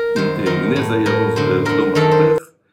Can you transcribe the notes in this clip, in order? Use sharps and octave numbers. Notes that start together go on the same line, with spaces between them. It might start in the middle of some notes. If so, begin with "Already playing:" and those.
Already playing: A#4
F#2 D#3 C5
F#2 D#3 A#4
A2
A2 A#4
F#2 D3 C5
F#2 D3 A#4
F#2 D#3 A4
C5